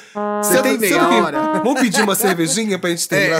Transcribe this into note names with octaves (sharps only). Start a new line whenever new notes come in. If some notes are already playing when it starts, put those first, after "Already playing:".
G#3
F4
D#4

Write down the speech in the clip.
Você tem meia hora? Vamos pedir uma cervejinha pra gente terminar é.